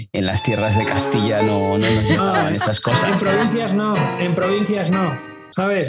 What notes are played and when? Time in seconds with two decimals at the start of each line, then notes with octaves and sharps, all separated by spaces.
0.39 A5
0.83 C#3
1.40 A4
2.91 F3 G#3 A3 C#4 D#4 E4
3.26 D3 C#4 A#4 F#5 G#5
3.94 A2 C3 F#3 A#3 E4 F4
4.42 G4 C5
4.92 D#4 G4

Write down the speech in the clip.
En las tierras de Castilla no, no nos llegaban esas cosas. En provincias no, en provincias no. ¿Sabes?